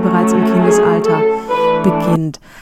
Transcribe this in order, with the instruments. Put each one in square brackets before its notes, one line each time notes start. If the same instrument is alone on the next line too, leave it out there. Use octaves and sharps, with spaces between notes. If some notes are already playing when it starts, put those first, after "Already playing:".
Already playing: [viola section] F#3 A3 C#4
G#4
A4
E3 A3 D4 B4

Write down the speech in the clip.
bereits im Kindesalter beginnt.